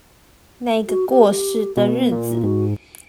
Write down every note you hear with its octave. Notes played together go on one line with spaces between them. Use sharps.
F#4
G4
B2
A#2 A#3
G#2 F#4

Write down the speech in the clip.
那个过世的日子，